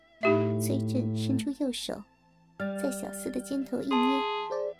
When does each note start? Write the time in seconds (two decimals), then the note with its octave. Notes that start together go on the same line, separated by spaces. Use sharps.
0.23 A2 D#4 G4 E5
2.60 G3 F6 A6
3.91 G#4 A5 C6
4.50 G#4 C5 D5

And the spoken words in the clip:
崔振伸出右手，在小厮的肩头一捏，